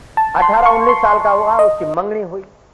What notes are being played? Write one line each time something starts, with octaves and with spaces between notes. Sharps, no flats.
A5
C6
C#6
C6
D#5